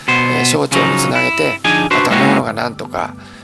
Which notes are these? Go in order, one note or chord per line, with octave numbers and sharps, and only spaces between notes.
B2 B3 C5
C#3 F3 F#3 D#4
E4
F3 D4 D#4 G#4 G#5
D4 F#4 B4 C5
G#3 A#3 C4 C#4 E4 F#4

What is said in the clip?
えー小腸につなげて、まあ、食べ物がなんとか